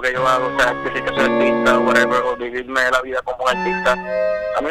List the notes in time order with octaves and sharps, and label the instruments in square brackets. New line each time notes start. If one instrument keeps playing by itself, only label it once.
[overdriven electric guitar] C#2 [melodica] C#5
[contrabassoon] A#2 [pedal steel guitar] D4
[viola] F#3 A5
C5 D#5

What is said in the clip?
que yo hago, o sea, decir que soy artista o whatever, o vivirme la vida como un artista. A mí